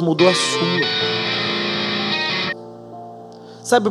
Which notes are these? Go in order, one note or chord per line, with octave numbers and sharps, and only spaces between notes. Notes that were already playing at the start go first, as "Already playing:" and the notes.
C3
A2 F#5
G#3 C4
D#4
D2 F#3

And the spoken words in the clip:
mudou a sua. Sabe